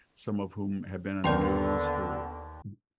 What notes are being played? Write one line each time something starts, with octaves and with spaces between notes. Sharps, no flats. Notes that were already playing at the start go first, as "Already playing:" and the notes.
D#2 D3 B3 A#4 D5 G5 C6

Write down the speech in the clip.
some of whom have been in the news for